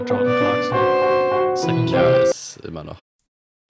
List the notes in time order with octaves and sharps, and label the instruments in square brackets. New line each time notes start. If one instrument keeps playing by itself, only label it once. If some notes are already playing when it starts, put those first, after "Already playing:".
Already playing: [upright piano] B3
B3
[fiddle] D5
[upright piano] D4
[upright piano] F#4 [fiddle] C5
[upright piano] F#4
F#4
[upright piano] E3 [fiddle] B4
[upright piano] C4 [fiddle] G4